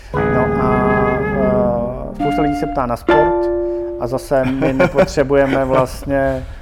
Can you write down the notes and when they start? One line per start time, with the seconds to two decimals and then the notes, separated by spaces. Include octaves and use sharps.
0.14 A1 D2 C3 G3 A#3 G#4 B4
2.20 D4 F5
3.09 F4 D5 A5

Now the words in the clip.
No a uh, spousta lidí se ptá na sport, a zase my nepotřebujeme vlastně